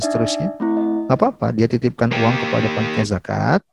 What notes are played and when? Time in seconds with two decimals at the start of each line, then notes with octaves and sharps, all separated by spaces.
0.02 D4 D#4 D5 E5
0.60 A3 C4 E4
0.77 D#5
2.11 A#3 G4